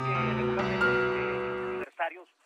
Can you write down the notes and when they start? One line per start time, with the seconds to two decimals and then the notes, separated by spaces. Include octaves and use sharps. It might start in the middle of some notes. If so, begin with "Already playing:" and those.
Already playing: C3 D#6
0.15 D2
0.37 B2
0.59 C2
0.81 B2 F6